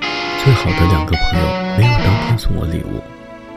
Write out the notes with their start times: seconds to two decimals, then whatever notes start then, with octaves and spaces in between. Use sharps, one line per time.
0.03 F4 G#4
0.69 D#3
1.14 F#5
1.35 F#3
1.83 D5 A5
1.98 E3 A#3